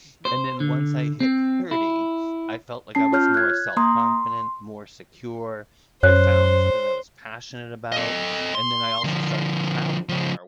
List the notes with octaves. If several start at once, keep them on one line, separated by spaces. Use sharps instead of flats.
C5
D3
C4
E4
C#4 A5 C7
F4 C#5 F6 G6
F#6 G#6
A#3 A#5 C6 D#6
C6
F#2 C5 C#5 F#6
A4 D#5
C6
D3 F3
C#3 F3